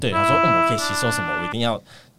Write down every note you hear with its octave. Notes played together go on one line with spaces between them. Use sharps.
E4
D4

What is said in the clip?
对，他说嗯，我可以吸收什么，我一定要